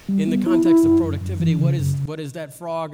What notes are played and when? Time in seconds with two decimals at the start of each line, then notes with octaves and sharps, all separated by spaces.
0.09 G3
0.27 B3
0.46 E4
0.65 E4
0.83 F#2
1.02 F#2
1.21 F#2
1.40 E3
1.59 C#3
1.78 F#2